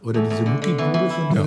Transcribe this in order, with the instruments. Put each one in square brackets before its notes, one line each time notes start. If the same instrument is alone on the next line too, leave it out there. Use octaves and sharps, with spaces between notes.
[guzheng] E2 [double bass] A3
[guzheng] E2
D3
D3
[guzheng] E3 [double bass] B3
[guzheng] E3
E4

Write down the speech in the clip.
Oder diese Muckibude, von der ja.